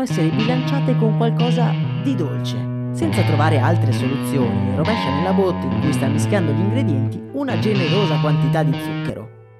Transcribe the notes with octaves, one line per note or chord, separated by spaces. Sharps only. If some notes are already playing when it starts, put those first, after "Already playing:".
D#3
C3
D#3
E3
D#3
E3
D#3
B2
G2
A2
A2
B2
G2
E2
F#2
A2
C3
B2
A2
A2
A2
B2
C3
D#3
D#3